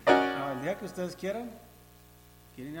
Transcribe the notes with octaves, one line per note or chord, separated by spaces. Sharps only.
C#4 F#4 A#4 D5 D#5